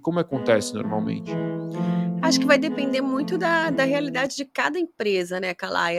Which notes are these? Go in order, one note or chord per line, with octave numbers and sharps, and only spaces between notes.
G#3 B3
F3 A3
E3 G#3
F3 A3
A3 C4
G#3 B3
F3 A3
E3 G#3